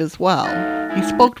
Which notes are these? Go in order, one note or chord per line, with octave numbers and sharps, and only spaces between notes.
F#3 A3 D#4 C#5 F5 F#6 A6 A#6
A2 G#3 D#4 E4 G#5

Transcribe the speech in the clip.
as well. He spoke